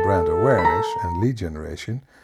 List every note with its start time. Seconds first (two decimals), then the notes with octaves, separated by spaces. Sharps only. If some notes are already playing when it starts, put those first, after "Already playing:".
Already playing: A4 A5
0.58 B5
0.65 A#5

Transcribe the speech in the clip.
brand awareness en lead generation